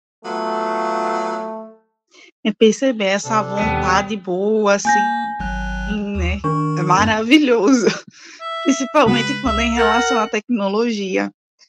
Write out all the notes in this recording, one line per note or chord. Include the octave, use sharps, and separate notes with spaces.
F#3 A3 B3 F4
C3 D4 A4
D#2 B2 G3 B3
A#3 G#5 G6 A#6
G#1 F#3 F#6
D#2
D#3 D4 A#4 C#6
G2 B3 A6
E5
C#3 G#3 F#4 B4
C2 E5
A#4 F#5 G6 A6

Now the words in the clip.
É perceber essa vontade boa, assim, né? É maravilhoso, principalmente quando é em relação à tecnologia,